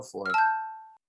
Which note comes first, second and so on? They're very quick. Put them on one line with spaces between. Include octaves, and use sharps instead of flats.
F6 E6 A5 G6